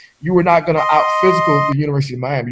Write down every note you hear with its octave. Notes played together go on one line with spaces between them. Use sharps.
D#5 C6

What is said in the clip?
You were not going to out physical the University of Miami.